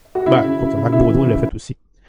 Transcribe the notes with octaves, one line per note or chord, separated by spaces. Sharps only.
F#4
C#3 E4
C#3
C#3
C#3
C#3 E4
E3
C#3